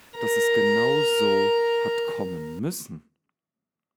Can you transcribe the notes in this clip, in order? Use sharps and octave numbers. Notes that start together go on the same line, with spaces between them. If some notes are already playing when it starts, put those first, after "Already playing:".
A#4 A#5